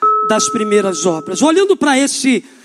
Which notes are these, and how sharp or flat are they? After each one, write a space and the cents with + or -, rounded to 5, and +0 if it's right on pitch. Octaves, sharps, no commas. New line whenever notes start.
G#4 +45 E6 -30